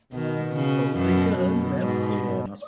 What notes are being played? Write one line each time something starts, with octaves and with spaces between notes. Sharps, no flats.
B2 D#3
C#3
F#2
F#2
G#2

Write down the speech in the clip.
E vamos encerrando, né? Porque nosso